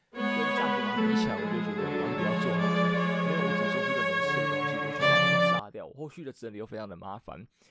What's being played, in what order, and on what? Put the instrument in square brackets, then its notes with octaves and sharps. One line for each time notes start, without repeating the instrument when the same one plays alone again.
[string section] G#3 B3 [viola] C#5
[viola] B4
[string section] F#3 A3 [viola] A4
[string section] F3 G#3 [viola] G#4
[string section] D3 F#3 [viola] A4
[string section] F3 G#3 [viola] C#5
[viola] D5
C#5
[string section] D3
[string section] C#3 F3 [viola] D5